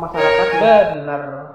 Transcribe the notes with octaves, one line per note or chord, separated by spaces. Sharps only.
A#4 C#5
G#5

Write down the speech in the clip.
masyarakatnya Bener.